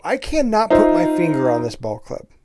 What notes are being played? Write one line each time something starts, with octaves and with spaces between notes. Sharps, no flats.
D#4 F4 C5 E5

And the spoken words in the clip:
I cannot put my finger on this ball club.